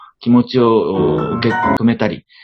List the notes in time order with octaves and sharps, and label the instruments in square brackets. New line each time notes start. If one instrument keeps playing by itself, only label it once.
[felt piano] D2 D#3 F#4
E6
A#2
F#5 A#5 F#6 A#6
C#2 C3 C#4 E4 B5 C7